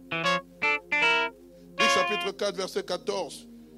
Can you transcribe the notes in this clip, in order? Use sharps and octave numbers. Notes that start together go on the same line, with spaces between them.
E3
F3 C#5
D4 A4
D4
E4 A#4
F4 C#5